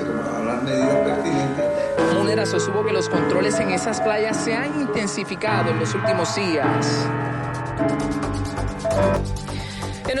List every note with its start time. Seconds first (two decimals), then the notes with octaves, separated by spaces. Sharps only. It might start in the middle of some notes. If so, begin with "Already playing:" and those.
Already playing: F#2 D3 G#3 D4 F#4 D5
0.70 D5
0.81 E2 C#3 G#3 E5
0.90 D5
0.95 E5
1.10 F#5
1.58 D5
1.77 C#5
1.97 A2 E3 B3 B4
2.27 A4
2.56 G#4
2.84 A4
3.13 F#2 D3 G#3 B3 A4
3.33 B4
3.53 E5
3.72 F#5
4.01 E5
4.30 F#1 F#2 D3 F#3
4.88 G#4
5.47 B1 A2 G#3
6.04 E5
6.63 E1 E2 D3 A3 E4
7.79 D2 D3 G#3 C#4 E5
8.85 E5
8.96 A2 F#3 B3 D5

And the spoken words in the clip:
tomarán las medidas pertinentes Múnera sostuvo que los controles en esas playas se han intensificado en los últimos días. En